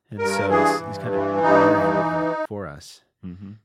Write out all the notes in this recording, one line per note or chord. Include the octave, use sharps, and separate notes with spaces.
G2 A#4
E3 G#4
G2
E3
G2 D#4
E3